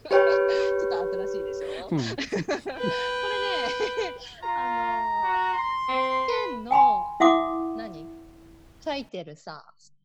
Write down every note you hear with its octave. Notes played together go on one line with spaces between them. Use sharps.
G4 B4 C#5 G5
B4 G5
F4 A#5
F#4
C6
C4
B4
G5 G#5 B5 C6
E4 E5 F#5 C6 D6 D#6